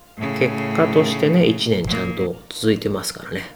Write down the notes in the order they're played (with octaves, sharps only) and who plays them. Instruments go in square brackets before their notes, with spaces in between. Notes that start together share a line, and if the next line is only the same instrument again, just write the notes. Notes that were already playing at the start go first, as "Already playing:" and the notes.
[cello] A2 C#3
A#2